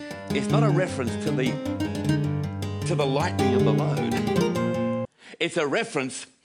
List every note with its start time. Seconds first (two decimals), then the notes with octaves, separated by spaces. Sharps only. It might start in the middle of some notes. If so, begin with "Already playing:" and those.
Already playing: D4
0.11 G2
0.30 G#3
0.49 D3
0.69 C4
0.88 G2
1.07 G#3 D#4
1.26 D3 D4
1.46 C4 D#4
1.65 G2 D4
1.80 D#4
1.85 G#3
1.95 D4
2.04 D3 D#4
2.24 G2
2.43 G2
2.62 G#3
2.82 D3
3.01 G2
3.20 G2
3.39 G#3 G4
3.59 D3
3.78 G2
3.97 A#2 G4
4.11 G4
4.17 G#3
4.27 G4
4.36 F3 A#4 C5
4.55 A#2 C5
4.74 A#2